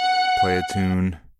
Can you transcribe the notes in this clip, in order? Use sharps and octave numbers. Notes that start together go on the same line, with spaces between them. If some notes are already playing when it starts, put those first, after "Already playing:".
Already playing: F#5